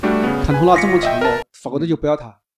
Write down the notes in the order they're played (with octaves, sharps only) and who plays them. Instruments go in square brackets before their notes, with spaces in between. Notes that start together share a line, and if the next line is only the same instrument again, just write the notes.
[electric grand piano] G3 A3 D4 F#4 G4
C#3 B3
B4 G#5
G1 F4 A#6 B6 C#7
D#5 E5 G5
A#4 B4 A5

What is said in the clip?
坎通纳这么强的，法国队就不要他。